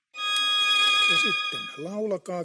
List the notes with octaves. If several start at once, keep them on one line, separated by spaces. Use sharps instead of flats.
D#6 G#6